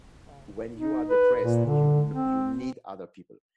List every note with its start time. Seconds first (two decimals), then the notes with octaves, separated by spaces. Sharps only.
0.75 D#4
1.08 B4
1.42 A#2
1.65 D3
2.12 C4